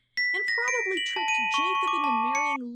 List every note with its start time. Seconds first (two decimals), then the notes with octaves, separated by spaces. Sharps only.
0.17 B6
0.48 A#6
0.68 D7
0.97 F#7
1.16 A5
1.28 D#7
1.54 C#6
1.75 C#6
1.87 D6
2.04 A5
2.35 C#7